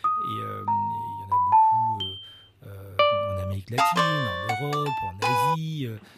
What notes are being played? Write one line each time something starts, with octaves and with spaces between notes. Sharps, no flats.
D#6
A#5
B5
A5
G7
D5
F5 A5 A#5 D#6
C5 D5 C#6
F#5
D5
A5
B4 G#5 B5